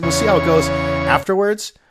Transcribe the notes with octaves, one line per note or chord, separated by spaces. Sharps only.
E2 C#3 C#5